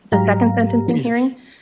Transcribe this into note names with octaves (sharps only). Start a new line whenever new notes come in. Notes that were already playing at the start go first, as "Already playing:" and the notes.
G#2 F#3 G4 F5 A#5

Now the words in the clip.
The second sentencing hearing